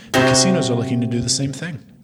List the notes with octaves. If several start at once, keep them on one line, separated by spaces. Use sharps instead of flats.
C3 F#4 C5 A#5 C6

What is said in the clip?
the casinos are looking to do the same thing.